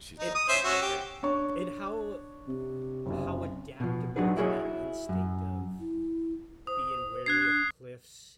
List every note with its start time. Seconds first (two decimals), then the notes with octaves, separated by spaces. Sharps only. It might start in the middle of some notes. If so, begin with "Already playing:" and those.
0.19 D#4
0.35 D#6
0.49 C#4 C5 E5
0.65 C#4 F#4 E6
0.82 G4
1.23 D4 C#5 C#6
2.48 C3
3.06 F#1 B1
3.80 B2 F3
4.16 F#3 D4 D#4 F#4 G#4 B4
4.37 E4 F#4 G#4 A#4 C#5 D#5
5.09 F#2
5.79 E4
6.67 C5 D#6
7.26 D4 F#6 G#6 C7